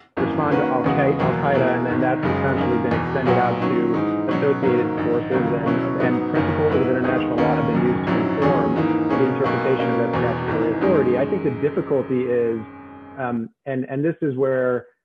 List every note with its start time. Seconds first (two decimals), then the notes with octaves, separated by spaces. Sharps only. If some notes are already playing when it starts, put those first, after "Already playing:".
0.17 G#1 F#2 E3 A#3
0.51 D#3 A#3 C#4 F#4 B4
0.84 E2 C#3 G#3 B3 F#4
1.19 E2 B2 F#3 A#3
1.53 B2 A#3 E4 G#4
1.88 G#1 G#2 D#3
2.23 F#1 F#2 C#3 G#3
2.57 F#2 D#3 A#3
2.91 E1 E2 B2
3.26 B1 A#2 F#3 B3 F#4
3.60 D#3 F#3 C#4
3.94 G#2 E3 G#3 D#4
4.29 B2 F#3 C#4
4.63 G#2 D#3 F#3 A#3
4.97 A#1 G#2 D#3
5.31 D#2 C#3 F#3 A#3
5.66 B2 F#3 C#4 E4
6.00 G#2 F#3 B3 D#4
6.35 F#1 F#2 D#3 A#3 C#4
6.69 G#2 F#3 B3 E4 B4
7.04 D#2 D#3 G#3 B3 D#4
7.38 D#2 D#3 A#3 C#4
7.72 F#1 F#2 D#3 F#3
8.07 A#1 G#2 F#3 C#4 E4
8.42 E2 D#3 F#3 C#4 G#4
8.76 G#2 E3 A#3 D#4
9.10 B2 A#3 C#4 G#4
9.44 B1 B2 A#3
9.79 B2 A#3 C#4
10.13 E1 E2 B2
10.48 G#1 G#2 E3
10.81 F#2 D#3 G#3